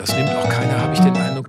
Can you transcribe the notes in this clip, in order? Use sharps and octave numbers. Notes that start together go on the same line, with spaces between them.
A#2 E5
B3
A#2 F#5
D#4
D#2
F#3
A#2 E5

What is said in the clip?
Das nimmt auch keiner, habe ich den Eindruck,